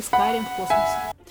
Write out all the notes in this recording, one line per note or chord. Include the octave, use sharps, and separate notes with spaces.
F#5 B5
E5 G#5